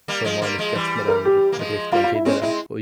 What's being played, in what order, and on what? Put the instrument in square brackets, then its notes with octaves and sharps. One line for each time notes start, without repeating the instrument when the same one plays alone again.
[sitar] G3 A#3
F3 G#3
G3 A#3
F3 G#3
E3 G3
[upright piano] A#4
G4
[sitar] A#3
F3 G#3
[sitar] G3 A#3 [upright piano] F4
[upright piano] F4
E4
[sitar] G#3 C4 [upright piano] C#4
[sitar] G#3 C4 [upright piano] E4